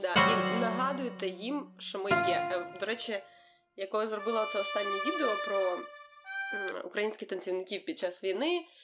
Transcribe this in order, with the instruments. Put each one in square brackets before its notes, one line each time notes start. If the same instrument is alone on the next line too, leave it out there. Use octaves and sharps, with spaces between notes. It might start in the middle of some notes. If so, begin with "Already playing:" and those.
[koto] F#3 G3 F#4 C5 F#5
F4
[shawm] D5
G5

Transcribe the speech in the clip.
Да, І нагадуйте їм, що ми є. Е, до речі, я коли зробила це останнє відео про українських танцівників під час війни.